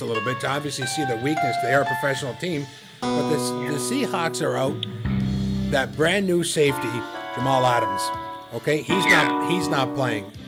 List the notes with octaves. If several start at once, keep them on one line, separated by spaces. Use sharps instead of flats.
C#5
G5
F5
A5
B2
C2 G2
D4 F4 A#5
E4 C#5 F#5 B5
A#3 D4 F#4 D#5 B5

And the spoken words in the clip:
a little bit to obviously see their weakness. They are a professional team, but the the Seahawks are out that brand new safety Jamal Adams. Okay, he's Yeah. not he's not playing,